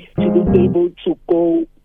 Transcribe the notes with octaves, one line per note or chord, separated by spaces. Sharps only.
F3 G#3
F2 C3 G3 A#3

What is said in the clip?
to be able to go